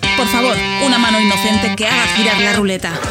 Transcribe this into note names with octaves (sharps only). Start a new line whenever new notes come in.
G3
F3
G3
A#3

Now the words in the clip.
Por favor, una mano inocente que haga girar la ruleta.